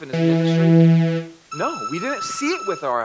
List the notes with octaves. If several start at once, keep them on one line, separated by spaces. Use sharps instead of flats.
E3
E6